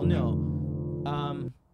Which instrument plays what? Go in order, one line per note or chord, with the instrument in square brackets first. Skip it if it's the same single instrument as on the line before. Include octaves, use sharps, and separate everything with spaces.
[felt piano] F1 F2 D3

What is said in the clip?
impossible. No. Um.